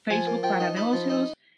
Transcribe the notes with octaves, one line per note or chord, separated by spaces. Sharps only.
F3 G#5
A#3
F3 G5
D#4
D#4 B5
F3
D#4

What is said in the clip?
Facebook para negocios,